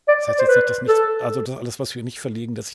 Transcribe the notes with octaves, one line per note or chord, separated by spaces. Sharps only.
D5
D5
C5
B4
A4